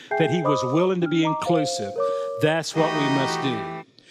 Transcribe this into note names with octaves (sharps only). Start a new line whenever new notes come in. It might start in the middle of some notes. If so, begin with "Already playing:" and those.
G#4 E5 G5 G#5 G6 C7
C5 D#5 B5 D6 D#6
D4 F6
D#5 A#5 D6
C5 F5
A#4 C#5 D6
E3 A3 D#4 F#4 G4 D#5